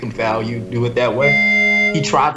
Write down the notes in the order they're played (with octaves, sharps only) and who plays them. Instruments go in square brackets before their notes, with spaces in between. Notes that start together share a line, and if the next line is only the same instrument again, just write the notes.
[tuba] F#2
[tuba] G#3 [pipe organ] F5